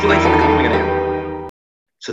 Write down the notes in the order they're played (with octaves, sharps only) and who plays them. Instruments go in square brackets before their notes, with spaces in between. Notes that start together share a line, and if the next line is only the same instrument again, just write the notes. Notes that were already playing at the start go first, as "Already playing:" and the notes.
Already playing: [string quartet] E2 D#3 G3 D#4
[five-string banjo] E4 G4
F#4 A4
F#4 A4
G4 B4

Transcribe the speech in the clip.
too late for becoming an Erev. So